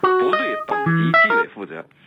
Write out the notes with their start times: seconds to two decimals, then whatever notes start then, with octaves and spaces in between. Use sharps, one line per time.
0.03 F#4
0.33 D#5
0.71 G#4
0.86 E3
1.14 E5
1.30 A#4